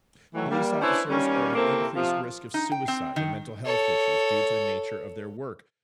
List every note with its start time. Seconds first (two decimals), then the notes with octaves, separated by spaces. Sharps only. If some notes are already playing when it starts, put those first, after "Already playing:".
0.34 D#3 E3 F#3 A3
0.51 G3 A#3
0.81 C#4 D4 E4 B4 C5
1.10 D#3 G3 A#3 C#4
1.55 C3 A#3 C4 E4 A4 A#4
1.95 C3 F3 F4
2.54 D#4
2.72 G5
2.88 C4
3.16 D#3
3.65 A4 C#5